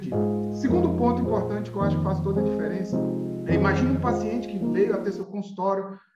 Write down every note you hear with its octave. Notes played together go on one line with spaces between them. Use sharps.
G#2 G#3 F4 G#4 D#5
F2 F3 G#3 D#4 A#4
A#2 A#3 G#4 C5
F2 D#3 A#3
G#3 C4 G#4 C5 D#5
C3 F3 G#3 C4 D#4
F2 D#3 C4 G#4 D#5
G#3 F4 C5
F3 A#3 D#4